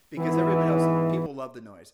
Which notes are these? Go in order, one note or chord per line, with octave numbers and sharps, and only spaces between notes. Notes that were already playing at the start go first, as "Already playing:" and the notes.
G#2 E3 B3 E4